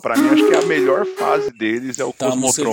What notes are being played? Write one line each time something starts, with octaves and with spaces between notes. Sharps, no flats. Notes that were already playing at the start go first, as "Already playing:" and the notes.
C#4
D#4
G#4
F#4
F#4
G#4